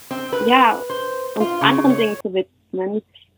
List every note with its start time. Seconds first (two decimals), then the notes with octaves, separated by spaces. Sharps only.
0.11 C4
0.33 B4
0.90 C5
1.40 F4
1.61 C#3
1.90 C#5